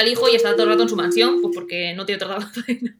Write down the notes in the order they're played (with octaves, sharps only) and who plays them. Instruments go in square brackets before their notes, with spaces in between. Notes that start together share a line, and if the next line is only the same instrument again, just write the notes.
[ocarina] A#4
A#4
A#4
F4
F4